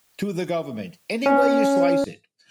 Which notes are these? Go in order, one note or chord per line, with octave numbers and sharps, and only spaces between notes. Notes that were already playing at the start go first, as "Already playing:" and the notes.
C#4